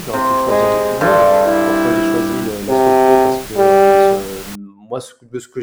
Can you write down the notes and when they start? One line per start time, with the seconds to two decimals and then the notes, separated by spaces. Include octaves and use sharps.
0.14 C3
0.48 G#3
1.01 G2 A4 C6
1.45 E4
2.70 C3
3.57 G3